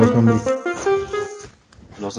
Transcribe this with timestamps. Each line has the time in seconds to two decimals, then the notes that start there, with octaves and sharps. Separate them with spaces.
0.01 A#3
0.06 B3
0.27 A#3
0.46 C4
0.66 F4
0.86 G4
1.13 G#4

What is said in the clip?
los nombres. Los